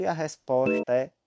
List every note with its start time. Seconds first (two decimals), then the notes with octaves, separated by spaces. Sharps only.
0.66 A3 D#4 G4 B4 E7